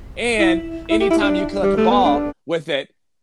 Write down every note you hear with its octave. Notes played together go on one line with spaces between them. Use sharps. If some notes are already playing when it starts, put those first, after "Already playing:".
E4
E4
G4
E4
D4
G3
A3
B3
D4